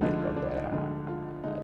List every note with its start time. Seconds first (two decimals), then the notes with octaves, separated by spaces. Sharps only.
0.01 D2 D3 F3 G#3 D#4
0.19 F4
0.36 D4
0.55 D#4
0.72 D2 D3 F3 G#3 D#4
1.08 F4
1.44 D3 G#3 D#4